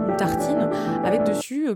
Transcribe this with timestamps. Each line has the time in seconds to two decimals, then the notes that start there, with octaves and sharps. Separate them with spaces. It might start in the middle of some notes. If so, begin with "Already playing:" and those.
Already playing: E3 A3 D4
0.08 G4
0.24 E3
0.40 D4
0.56 A3
0.71 G4
0.86 E3
1.03 D4
1.19 A3